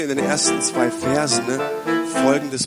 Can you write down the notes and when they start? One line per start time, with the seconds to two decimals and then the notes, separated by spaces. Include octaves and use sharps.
0.16 A2 E3 G3
0.45 E3 G3 A#3 E4 G4
0.73 F3 A3 E4
1.01 F2 E3 A3
1.29 C3 G3 A#3 F4
1.57 D3 F3 A3 D4 A4
1.86 E3 A#3 E4
2.14 E3 A3 C4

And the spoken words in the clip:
in den ersten zwei Versen, ne? Folgendes